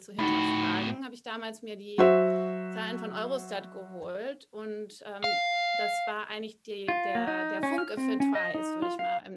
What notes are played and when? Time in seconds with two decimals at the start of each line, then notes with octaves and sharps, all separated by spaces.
0.19 A2 D#4 F#4 B5
1.98 F#3 F#4 C5 E5
5.24 F5
6.88 F4
7.15 A#3
7.27 D#4
7.63 C#4
7.78 F6
7.97 C4
8.20 C#4
8.35 D#5
8.54 D#4
8.82 F4
8.99 F5